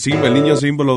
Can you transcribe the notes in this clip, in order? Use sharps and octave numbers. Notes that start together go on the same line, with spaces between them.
A2 D3 F#3 B3 E4